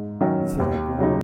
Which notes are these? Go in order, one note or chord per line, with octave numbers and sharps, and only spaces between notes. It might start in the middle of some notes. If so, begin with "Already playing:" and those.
Already playing: G#2
D#3 F#3 C#4
D#2
C#3 F#3 D#4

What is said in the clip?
dice Abacú